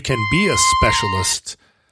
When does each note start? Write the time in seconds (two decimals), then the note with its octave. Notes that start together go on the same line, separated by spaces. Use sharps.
0.10 C6
0.49 C6
0.87 A#5